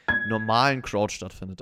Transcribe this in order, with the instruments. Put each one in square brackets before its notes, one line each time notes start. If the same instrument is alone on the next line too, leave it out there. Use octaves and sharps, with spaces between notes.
[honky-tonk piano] G#6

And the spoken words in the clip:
normalen Crowd stattfindet.